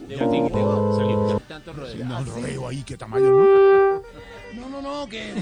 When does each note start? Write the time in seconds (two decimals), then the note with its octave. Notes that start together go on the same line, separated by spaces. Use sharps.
0.21 A#3 C#4 D4 F4 A#4
0.54 G#2 G#3 A4 B4 C5
3.15 G4